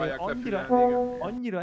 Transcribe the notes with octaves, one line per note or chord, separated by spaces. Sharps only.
B3